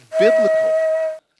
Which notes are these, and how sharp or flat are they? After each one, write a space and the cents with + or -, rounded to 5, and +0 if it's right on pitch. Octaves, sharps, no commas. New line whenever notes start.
D#5 +45